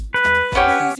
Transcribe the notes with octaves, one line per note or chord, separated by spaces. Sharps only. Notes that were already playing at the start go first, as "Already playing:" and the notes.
B4
C#4 G4 C#5 F#5